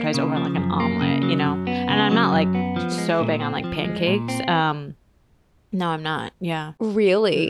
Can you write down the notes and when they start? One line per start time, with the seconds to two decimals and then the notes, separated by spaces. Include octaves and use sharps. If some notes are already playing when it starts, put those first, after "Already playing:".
Already playing: A#3
0.14 C#3
0.37 F3
0.57 F#2
0.80 A#3
1.01 C#3
1.23 F#3
1.45 F#2
1.67 B3
1.89 C#3
2.11 F#3
2.33 F#2
2.55 B3
2.76 F3
2.98 G#3
3.20 A#2
3.42 C4
3.64 F3
3.84 G#3
4.07 A#2
4.28 C4